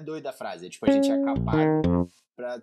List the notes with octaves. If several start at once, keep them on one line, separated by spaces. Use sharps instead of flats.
C#4
A#1
D#3
F2